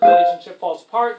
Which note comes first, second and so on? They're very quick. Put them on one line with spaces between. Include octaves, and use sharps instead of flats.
F5 B4 C5